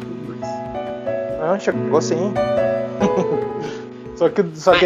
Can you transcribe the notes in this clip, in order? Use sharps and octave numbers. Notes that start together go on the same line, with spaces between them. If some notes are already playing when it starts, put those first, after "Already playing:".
Already playing: B2 A3
E5 G#5
D5 F#5
C#5 E5
B2 A3
D5 F#5
C#5 E5
G#4 B4
A4
G#4
G#4